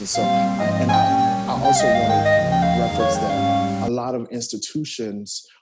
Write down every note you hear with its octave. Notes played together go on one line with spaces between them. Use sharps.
A#2 G3 C4 F5
G#2 F3 C4 D#5
D#5
G#5
G5
A#2 G3 C#4
C#2 C3 G3 C#4
G5
F5
D#5
G#2 D#3 G#3 F5
G5
D#5
D#2 C#3 F3
G5
F5
F2 D#3 G#3 F5
C#5
G5
G#2 G3 C#4 F5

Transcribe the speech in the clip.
And so, I, and I I also want to reference that a lot of institutions